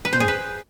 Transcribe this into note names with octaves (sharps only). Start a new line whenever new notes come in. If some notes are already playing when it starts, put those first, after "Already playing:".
B4
C5
G#4
B4